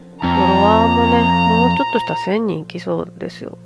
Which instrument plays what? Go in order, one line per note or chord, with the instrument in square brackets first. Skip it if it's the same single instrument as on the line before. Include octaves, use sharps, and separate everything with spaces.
[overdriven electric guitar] F2 [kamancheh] A#5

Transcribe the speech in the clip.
フォロワーもね、もうちょっとした1000人いきそうですよ。